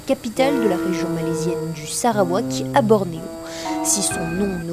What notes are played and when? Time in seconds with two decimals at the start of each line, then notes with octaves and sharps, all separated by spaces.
0.36 E3 A#4 E5
2.11 C3
3.15 E3
3.65 D#4 F5 F#5 A#5
4.11 A#1 F#2 G4 G6 D#7